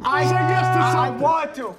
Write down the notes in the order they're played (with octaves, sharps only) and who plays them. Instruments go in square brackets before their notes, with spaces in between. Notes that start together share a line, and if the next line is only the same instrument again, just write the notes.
[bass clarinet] B2 [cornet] F#4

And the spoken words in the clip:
I say yes to something. I want to.